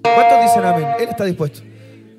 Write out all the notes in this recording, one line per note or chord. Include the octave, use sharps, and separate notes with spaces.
A#3